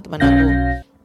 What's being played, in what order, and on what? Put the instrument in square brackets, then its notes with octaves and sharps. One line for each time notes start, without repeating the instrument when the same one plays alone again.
[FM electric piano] B1 C#4 F5 G6 A#6